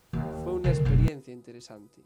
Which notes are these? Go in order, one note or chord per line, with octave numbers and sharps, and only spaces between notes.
D#2
D3 D#3
F#1 B1